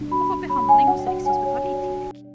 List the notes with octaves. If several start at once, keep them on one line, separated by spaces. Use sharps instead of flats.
F#4 B5
F#4
C#5 B5
C#5 G#5
F#4 F#5
F#4 F#5
C#5 G#5
C#5
F#4
F#4